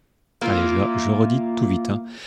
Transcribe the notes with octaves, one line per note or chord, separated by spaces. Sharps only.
A#3 E4 F4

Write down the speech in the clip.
Allez, je, redis tout vite. Hein.